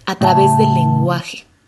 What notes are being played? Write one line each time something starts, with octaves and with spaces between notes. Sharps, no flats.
A2 C#3 A5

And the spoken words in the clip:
A través del lenguaje,